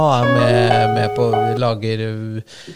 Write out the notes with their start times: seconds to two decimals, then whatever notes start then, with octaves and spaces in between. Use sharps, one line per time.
0.23 C#4 C#5
0.39 D#5
0.46 F#4
0.69 G#4 F#5
1.33 F#5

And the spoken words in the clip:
er med, med på Lager